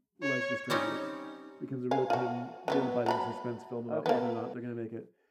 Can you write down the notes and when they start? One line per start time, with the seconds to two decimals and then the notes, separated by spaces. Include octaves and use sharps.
0.22 C#5
0.70 G3 C4 C#4 D#4
1.91 F5 G#5
2.10 F4 F#4
2.68 F#3 G3 B3
3.06 F#3 A#5 B5
4.06 A#3 B3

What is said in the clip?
like the strangers becomes a real kind of nail biting suspense film about Okay. whether or not they're going to make it.